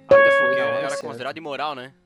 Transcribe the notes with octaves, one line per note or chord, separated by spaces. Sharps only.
C#5